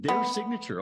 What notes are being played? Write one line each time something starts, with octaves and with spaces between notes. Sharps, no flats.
B3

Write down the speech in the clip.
Their signature?